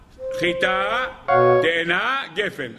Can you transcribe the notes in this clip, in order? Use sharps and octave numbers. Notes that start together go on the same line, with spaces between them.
C5
B2 C#5 F5 F#5 C#6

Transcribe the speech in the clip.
חיטה, תאנה, גפן.